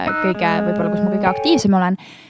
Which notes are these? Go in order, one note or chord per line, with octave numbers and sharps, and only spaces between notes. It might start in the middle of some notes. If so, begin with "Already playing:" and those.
D#4 E6 F#6
G#3
A4 C#5 G5 G#5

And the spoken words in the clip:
kõige, võib-olla, kus ma kõige aktiivsem olen.